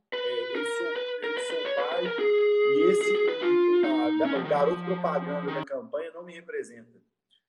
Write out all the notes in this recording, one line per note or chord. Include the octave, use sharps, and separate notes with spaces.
B4
A#4
B4
A#4
B4
B4
C#5
B4
B4
A#4
G#4
G#4
G#4
B4
F4
D#4
C#4
F3
D#3
F3
D#3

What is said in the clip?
é, eu, sou, eu sou pai, e esse e, a, o garoto propaganda da campanha não me representa.